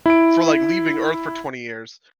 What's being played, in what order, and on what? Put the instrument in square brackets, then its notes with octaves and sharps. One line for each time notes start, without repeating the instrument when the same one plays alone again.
[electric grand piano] E4 D7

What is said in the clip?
for like leaving earth for 20 years